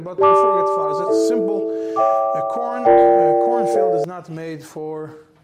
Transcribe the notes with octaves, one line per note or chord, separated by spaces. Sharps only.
G4 D5 A5 D6
E4 A4 E5
C#5 E5 G5 D6
F4 A#4 D5 G5
A4 C#5 F5